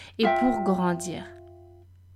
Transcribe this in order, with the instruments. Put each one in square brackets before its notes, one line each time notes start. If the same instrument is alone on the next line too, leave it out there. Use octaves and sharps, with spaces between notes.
[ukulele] F4 E5 G5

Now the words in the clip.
et pour grandir.